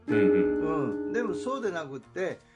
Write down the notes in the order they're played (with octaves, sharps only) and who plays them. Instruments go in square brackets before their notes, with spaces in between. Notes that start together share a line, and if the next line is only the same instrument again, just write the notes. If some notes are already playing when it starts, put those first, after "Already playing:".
[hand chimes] D4 D#4 G#4 F#6